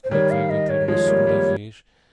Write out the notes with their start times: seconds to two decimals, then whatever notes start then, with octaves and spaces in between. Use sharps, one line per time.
0.04 C5
0.11 D#3 G3 C#5
0.31 F5
0.50 D#5
0.69 C#5
0.88 F3 G#3 C#5
1.07 G3 A#3
1.27 G3 A#3